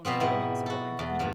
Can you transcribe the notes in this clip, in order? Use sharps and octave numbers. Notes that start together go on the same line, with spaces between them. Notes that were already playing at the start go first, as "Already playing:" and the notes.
B2 F3 B3 C4
G#2 B3 E4
F#4 A4
E2
G2 F3